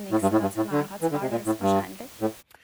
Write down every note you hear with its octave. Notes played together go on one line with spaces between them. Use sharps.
A2
G2
A2
G2
A2
D3
E3
D3
C3
A#2
A2
G2
A2